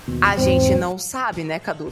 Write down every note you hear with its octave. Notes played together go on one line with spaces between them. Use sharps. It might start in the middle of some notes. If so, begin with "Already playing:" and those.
D#2 B2
E2 G#2 C4